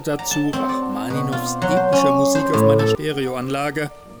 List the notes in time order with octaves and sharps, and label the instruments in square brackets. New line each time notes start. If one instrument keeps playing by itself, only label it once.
[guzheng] A#5
A5
C4
D5
B2
F4
F#3
C5
C#4
C5
A2
A4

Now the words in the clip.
dazu Rachmaninows epischer Musik auf meiner Stereoanlage,